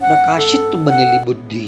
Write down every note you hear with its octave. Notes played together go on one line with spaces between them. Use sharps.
F#5
A4
F#5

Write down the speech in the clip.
પ્રકાશિત બનેલી બુદ્ધિ